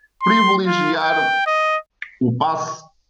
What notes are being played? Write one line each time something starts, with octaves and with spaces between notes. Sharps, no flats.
C6
F4
G5
D#5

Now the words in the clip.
privilegiar o passe